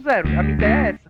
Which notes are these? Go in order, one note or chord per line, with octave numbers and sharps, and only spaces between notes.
D2
D2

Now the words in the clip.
zero. A minha ideia é essa.